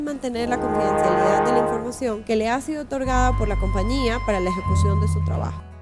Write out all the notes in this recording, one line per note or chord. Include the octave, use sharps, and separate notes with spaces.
D#3 F3 G#3
G1 C6
G1
F2 D#3 G3